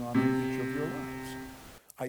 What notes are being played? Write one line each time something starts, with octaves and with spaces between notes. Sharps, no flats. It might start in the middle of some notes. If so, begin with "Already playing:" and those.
C3